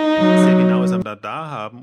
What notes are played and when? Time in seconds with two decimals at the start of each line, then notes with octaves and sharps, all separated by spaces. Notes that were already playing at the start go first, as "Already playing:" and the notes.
Already playing: D#4
0.19 F#3